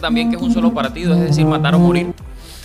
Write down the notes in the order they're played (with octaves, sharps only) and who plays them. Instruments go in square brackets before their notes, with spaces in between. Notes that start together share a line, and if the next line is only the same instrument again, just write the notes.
[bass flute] A#3
C4
A#3
A3
A#3
F3
D3
D#3
F3
F3